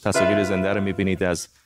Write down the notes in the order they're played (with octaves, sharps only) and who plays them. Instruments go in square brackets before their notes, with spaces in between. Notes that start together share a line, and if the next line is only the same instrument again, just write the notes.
[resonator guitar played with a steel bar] F4 B4 E5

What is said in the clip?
تصاویر زنده رو می‌بینید از